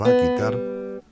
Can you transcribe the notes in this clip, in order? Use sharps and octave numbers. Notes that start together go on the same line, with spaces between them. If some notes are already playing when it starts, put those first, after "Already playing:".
B3
G3